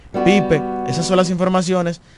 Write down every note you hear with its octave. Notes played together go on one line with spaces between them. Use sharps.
G3 B3 F#4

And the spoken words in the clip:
Pipe. Esas son las informaciones